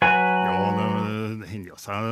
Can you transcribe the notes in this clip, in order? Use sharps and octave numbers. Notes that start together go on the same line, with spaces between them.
F#3 F#4 B4 G#5